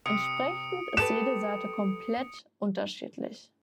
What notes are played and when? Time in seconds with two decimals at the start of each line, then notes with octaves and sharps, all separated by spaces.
0.06 C3 D#6 C#7 D7
0.97 G4 A4 B4 E7